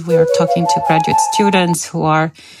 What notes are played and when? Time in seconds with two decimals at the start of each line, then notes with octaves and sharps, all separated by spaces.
0.09 B4
0.29 C#5
0.47 F5
0.66 A5
0.85 G#5
1.10 A5
1.35 A5